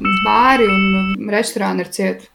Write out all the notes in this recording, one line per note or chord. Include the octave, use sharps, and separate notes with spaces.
E6 C#7 E7
E6 C#7 E7